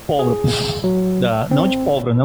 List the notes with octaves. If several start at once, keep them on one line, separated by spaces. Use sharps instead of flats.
G#4
F#3
C4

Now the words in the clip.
pólvora. Da, não de pólvora, né?